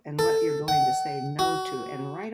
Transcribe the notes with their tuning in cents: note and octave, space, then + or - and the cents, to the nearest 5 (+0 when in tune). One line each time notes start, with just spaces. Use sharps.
A4 +20
F#5 +35
F#4 +25